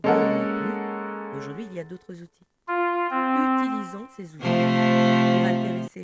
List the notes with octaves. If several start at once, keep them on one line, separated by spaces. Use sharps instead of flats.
G#3 A#3 C#4 A4 A#4 F#5
F4
C4
C3 F3 A3